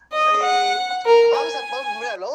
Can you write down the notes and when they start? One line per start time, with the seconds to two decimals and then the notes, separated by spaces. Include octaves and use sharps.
0.12 D#5
0.42 F#5
1.06 A#4
1.35 G#5